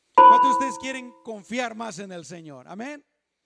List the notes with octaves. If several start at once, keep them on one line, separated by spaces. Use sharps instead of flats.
E4 C5 B5